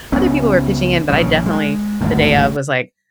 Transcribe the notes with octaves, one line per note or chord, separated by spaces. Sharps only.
C#2 C#3 B3 C#4
A#1 C#3
G#3
G#1 D2 G2